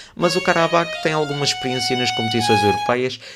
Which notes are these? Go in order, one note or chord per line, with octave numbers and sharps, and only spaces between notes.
C#5
D#5
F5
F#5
F#5
G#5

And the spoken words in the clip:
mas o Karabakh tem alguma experiência nas competições europeias,